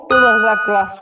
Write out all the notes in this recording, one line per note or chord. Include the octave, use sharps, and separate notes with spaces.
D#6 F#6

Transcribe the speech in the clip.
todas aquelas